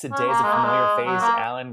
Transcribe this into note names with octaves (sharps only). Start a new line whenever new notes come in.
C#4
A#3
G#3
A#3
G#3
F#3
A#3